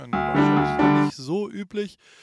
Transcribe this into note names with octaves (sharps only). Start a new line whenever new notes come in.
D2
D3 G3 D4
D2
D3 G3 D4